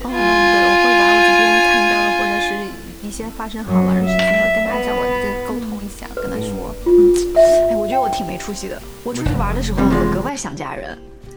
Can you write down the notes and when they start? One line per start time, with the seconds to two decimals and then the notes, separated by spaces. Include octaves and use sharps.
0.13 F4 G#5
3.67 F#2
4.05 E5
4.67 B3
6.17 B4
6.86 F4
7.36 E5
7.92 G5
9.26 F1
9.78 F2 C3 G3
9.90 E2 F3 G#3